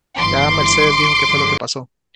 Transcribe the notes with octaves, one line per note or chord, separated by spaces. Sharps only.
G1 G2 E3 C6 D6
G2 D3 F3 G#3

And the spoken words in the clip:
ya Mercedes dijo qué fue lo que pasó.